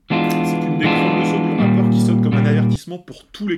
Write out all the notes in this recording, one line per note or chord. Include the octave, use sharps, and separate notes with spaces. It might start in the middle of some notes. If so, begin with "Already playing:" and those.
E3 G#3 B3 D4 F4
E3 G#3 B3 D4 F4
A#2 G3 A#3
A#2 G3 A#3